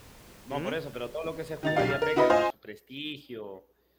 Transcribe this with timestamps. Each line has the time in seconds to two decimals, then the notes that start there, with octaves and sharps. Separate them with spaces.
1.63 D#3 D#4 A6
1.76 B1 G4 F5
1.90 F6
2.02 A#4
2.16 E4 F#4 B4 D#5 F#5 B5
2.30 F4 C5 D#5 G#5